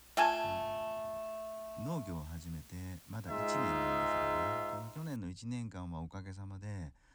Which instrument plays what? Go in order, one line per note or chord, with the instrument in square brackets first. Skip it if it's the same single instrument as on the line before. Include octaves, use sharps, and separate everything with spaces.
[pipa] A3 F4 G#5 A5
[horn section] G#2 G#3 D#4 F4 E5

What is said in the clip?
あのー 農業を始めてまだ1年なんですがねこの去年の1年間はおかげさまで